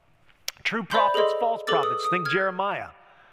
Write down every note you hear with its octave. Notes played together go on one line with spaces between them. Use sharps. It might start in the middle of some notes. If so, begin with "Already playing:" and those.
C5 D5 E5 B5 C6 G6
G#4 A4 C5 D#5 C6
G#4 A4 B4 D6 E6 A6
D#6
D#6
F6 G#6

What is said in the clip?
True prophets, false prophets. Think Jeremiah.